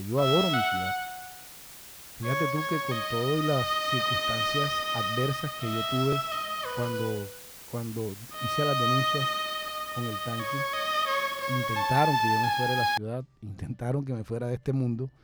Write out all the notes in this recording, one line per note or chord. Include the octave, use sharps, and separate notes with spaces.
E5
F#5
C#5
C#5
D#5
E5
D#5
B4
D#5
D#5
C#5
D#5
C#5
C#5
A5
G#5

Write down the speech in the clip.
Yo adoro mi ciudad. Fíjate tú que con todo y las circunstancias adversas que yo tuve cuando, cuando hice las denuncias con el tanque, intentaron que yo me fuera de la ciudad, intentaron que me fuera de este mundo,